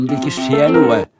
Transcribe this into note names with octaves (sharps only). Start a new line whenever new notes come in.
C3
F3
C3
A3 A4
C4
A#4
D3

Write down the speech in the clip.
om det ikke skjer noe,